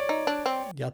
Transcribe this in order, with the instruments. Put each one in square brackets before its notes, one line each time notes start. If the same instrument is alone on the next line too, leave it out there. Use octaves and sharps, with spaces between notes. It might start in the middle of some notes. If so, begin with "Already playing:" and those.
Already playing: [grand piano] C#5 D5
[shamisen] D#4
D4
C4